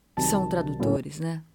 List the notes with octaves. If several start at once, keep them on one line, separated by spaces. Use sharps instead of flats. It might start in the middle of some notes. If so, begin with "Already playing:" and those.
C2 C3 D#3 F#3 A5
A2 F#3 A#3 C#4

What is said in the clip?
são tradutores, né?